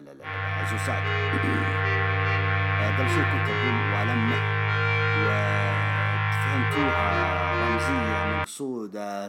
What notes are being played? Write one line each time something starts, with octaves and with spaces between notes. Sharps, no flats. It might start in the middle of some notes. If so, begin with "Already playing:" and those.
G2 D#3
G#4
G4
G4
F4
G#2 D#3 G#4
G#4
A#4
F2 D#3 G#4
F4
F4